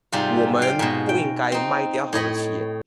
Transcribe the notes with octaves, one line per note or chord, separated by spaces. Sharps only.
G#2 C3 G3 F4
F5 G5
G#2 B2
G5
C4 D#4
A2 C#5 D#5 B5